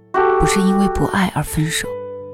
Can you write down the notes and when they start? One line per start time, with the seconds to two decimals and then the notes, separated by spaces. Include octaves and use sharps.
0.14 F#4 G4 A4